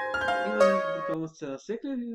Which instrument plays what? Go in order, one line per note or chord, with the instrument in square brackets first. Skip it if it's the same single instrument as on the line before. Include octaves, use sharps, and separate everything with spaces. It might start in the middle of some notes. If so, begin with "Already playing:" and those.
Already playing: [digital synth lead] C5 [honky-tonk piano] G#5 G#6 A#6
[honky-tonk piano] F6
G6
F5 F6
[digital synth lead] C#5 [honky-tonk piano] D#5 D#6